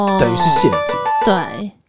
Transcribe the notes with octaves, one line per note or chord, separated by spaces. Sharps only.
D5
B4
A5
B4
D5
B4
A5
B4
D5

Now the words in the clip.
等于是陷阱。对，